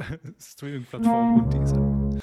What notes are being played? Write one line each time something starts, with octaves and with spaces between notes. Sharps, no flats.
A#3
C#2